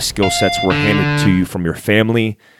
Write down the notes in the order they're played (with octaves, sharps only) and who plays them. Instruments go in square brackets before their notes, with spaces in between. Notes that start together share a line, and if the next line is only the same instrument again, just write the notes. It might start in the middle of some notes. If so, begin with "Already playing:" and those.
[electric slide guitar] F5
D3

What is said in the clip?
skill sets were handed to you from your family,